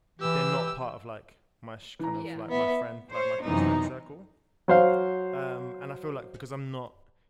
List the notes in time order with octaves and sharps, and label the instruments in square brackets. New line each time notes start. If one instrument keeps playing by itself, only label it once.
[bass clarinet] E3 [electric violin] G4 E6
[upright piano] E3 A#5
[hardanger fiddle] B3 E5
[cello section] C5 C#5
F#2 C3 E3 B3 D#4
[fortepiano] F#3 C5 F5